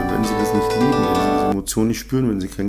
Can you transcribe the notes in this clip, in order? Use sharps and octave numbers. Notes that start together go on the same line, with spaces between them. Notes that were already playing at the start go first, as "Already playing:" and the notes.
Already playing: B2 B3 G4 D5
B4
A2 G3 B3 A4
B4
B4
B4
G4
D4
B3
B2 A3 D4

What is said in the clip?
Und wenn Sie das nicht lieben, wenn Sie diese Emotion nicht spüren, wenn Sie kein